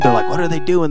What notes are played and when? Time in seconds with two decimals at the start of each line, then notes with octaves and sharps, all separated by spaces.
0.01 F#4 G#5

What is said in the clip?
They're like, what are they doing?